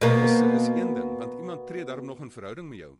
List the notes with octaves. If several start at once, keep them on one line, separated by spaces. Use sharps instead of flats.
B2 A#3